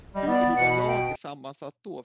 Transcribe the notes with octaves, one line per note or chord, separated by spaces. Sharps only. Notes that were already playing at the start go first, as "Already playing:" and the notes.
G3 D#5
B3 D5
B2 F#5
B5
G5